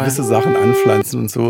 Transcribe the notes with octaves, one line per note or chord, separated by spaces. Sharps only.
G4